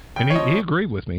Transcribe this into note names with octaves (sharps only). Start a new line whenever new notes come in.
C#3 G5
C#5
F3 C4 D#5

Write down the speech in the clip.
And he, he agreed with me.